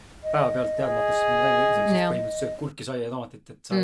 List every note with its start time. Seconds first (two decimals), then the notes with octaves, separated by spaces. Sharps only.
0.23 D#5
0.79 G#4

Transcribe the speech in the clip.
päevapealt teadmatusest minna taimetoitluseks, siis põhimõtteliselt sööd kurki, saia ja tomatit, et sa mm -hmm.